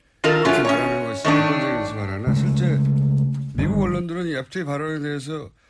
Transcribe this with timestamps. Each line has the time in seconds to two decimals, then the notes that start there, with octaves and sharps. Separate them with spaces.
0.24 D#3 F4 A4 A#4
0.45 F#3 A3 C#4 F4
0.65 C#4 C#5
1.24 D#3 A3 C#4 D4
2.27 C#3 G#3 A3
3.58 G1 G2 A#2 D#3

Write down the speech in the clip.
그렇게 말하는 것이 객관적인 듯이 말하나 실제 미국 언론들은 이 FTA 발언에 대해서